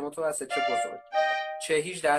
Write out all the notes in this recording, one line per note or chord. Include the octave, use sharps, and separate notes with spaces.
D5 F5
D#5 G5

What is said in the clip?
متوسط چه بزرگ. چه 18